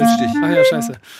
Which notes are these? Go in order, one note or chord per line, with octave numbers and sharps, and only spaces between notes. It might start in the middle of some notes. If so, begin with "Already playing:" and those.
A#3
A#3
D4
C5
A#3